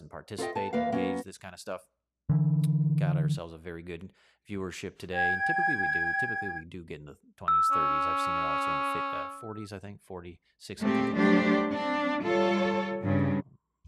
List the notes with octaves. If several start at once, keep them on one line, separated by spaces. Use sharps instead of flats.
F4 A4 C5 D#5 G5
B3 A5
E2 A#3 B4 F5
F#3 A#3 B3 C#4
D3 E3
G5 G#6
E6
C#4
A#2 G#3 A3 C4 G4
F#3 G3 A3 D4 G4 C5
C4 D4
G3 F4 A4 C#5
G2 C#3